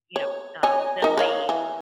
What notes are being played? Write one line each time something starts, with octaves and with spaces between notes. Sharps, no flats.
C#5
C#5 D#5 G#5
D#4 A#4
A#4 C#5 F5
E3